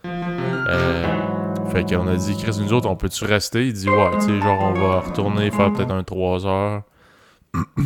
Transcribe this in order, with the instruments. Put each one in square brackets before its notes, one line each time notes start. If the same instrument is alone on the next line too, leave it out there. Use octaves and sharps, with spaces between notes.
[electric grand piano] F3
F3
C3
F6
C3
[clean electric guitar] G#2 E3 F#3
[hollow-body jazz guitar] C5
G#3
G2
A5
F3
C#5
G2
F2
B1
A2
G#3
B2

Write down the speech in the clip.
Hmm. Euh, fait qu'on a dit, Chris, nous autres, on peut-tu rester? Il dit, ouais, tu sais, genre, on va retourner faire peut-être un 3 heures.